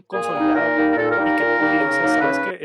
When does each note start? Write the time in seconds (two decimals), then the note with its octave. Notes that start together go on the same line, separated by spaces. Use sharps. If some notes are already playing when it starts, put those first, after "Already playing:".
0.13 A#2 G#4
0.34 G3 A#3 D#4
0.55 A#2 A#4
0.75 G3 A#3 D#4
0.90 A#4
0.96 A#2 A4
1.10 A#4
1.17 G3 A#3 D#4
1.24 A#4
1.38 A#2
1.59 G3 A#3 D#4
1.80 C#3
2.01 F#3 A#3 D#4
2.21 C#3 B4